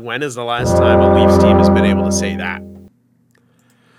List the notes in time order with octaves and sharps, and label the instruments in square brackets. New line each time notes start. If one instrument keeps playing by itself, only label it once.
[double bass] F2 G3